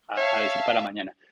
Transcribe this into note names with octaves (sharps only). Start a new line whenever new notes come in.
C#5 E5 F5 A5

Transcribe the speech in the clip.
decir para mañana.